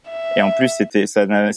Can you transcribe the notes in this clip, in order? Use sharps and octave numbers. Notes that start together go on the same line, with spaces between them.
E5